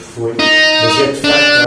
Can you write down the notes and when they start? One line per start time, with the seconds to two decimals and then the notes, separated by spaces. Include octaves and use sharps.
0.39 D#4
1.24 D4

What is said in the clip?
foi, mas é de facto a